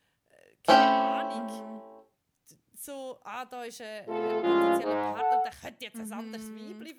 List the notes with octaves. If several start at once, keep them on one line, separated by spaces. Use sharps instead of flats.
A3 C4 C#4 E4 G4
C3 A3 B3 F4 G#4 A4
A2 F3 G3 G#3 C#4 F4
G#2
A4 F#5